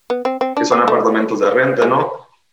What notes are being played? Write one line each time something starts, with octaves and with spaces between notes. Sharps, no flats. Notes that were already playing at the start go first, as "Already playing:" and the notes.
B3
C4
C4
D4
C4
A3
G#3